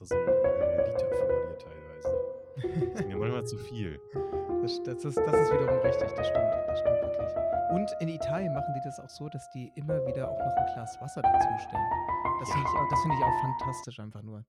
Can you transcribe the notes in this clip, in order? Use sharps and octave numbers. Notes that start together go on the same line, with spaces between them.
B4
C5
C#5
D5
C#5
C5
B4
C5
B4
C5
B4
F#4
F#4
G4
G#4
G4
G4
F4
A4
A4
B4
C5
C#5
C#5
D#5
E5
D#5
D#5
D5
D5
D#5
E5
F5
D#5
E5
E5
F5
C5
C#5
E5
F5
F#5
G5
G5
G#5
A5
A#5
B5
C6
B5
C6
B5
B5
A#5
A#5
A5
B5